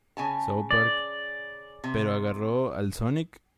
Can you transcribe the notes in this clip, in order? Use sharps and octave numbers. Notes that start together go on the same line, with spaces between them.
C#3 G#5 A5
D5
C3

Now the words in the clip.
South Park. Pero agarró al Sonic